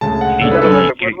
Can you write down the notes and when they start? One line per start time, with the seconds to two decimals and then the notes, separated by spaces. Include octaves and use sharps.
0.01 D2 C#3 G#3 A5
0.21 F#5
0.41 C#3 G#3 D4 A4
0.51 B4
0.62 A4
0.71 G#5